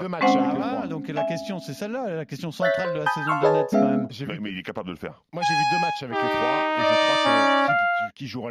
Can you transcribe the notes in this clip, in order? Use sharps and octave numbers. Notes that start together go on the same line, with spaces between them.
G#3 C4 C#4 C5 F#5 G#5
E5 G#5
C#5 E5 F#6 G6 A6 B6
C5
G#5 A5 B5 D#6 G6
F5 A5 C6 C#6 E6 F6
G#4 B4 C#5 D#5 G#5 A5
G#3 B3 C#4 G#4 E5 F5
G#5
D#4 G4
D5 D#5
C#4
F5